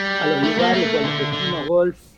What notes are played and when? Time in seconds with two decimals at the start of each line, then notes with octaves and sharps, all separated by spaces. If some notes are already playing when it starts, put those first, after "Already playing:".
Already playing: G3
0.44 A3
0.59 A#3
0.73 A3
1.04 D3
1.33 D3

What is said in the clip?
a los lugares o a los destinos golf,